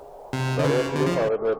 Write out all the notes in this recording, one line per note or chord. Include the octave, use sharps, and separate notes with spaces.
C3
D3
C#3
D3
F3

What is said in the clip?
ဒါလည်းစီဥမှာပဲ